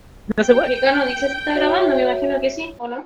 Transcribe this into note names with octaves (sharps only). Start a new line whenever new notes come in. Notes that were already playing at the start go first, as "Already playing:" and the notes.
G5
F#4 C#5 E5